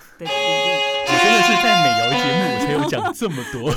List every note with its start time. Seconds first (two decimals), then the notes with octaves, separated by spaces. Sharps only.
0.26 G#4 C#5
1.05 F4 F#4
1.64 F5
2.11 B3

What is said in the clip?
的履历？我真的是在美瑶节目我才有讲这么多。